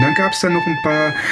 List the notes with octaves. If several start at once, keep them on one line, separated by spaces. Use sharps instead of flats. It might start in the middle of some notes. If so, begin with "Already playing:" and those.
Already playing: A5
A5
G#5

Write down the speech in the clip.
Dann gab es dann noch ein paar,